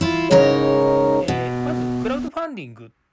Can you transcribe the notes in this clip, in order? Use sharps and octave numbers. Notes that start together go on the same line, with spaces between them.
E4 F4
G#2 C#3 D#4 A#4 C#5
B2